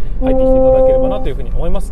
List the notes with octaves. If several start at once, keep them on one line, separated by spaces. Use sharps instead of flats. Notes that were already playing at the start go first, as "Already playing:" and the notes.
C4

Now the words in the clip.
入ってきていただければなというふうに思います。